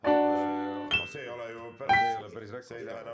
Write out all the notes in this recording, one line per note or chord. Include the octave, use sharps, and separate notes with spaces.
D4 F#4 D5
E7 G7
G5 B6